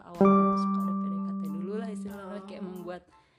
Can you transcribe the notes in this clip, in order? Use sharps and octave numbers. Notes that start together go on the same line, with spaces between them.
G3 D6